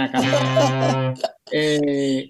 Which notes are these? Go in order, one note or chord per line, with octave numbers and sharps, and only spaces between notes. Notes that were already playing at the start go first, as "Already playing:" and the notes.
C3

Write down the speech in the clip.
a cambiar. Eh,